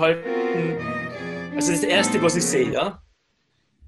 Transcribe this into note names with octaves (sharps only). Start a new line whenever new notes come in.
B3 C4 F4 F#4 A#4
F#2 B2 E3 A#3 D#5
F2 G#4 D5
D4
A2 G3 B3 D#4 A4 C5
C#3 F3 A#3 B3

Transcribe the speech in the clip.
halten, also das Erste, was ich sehe, ja,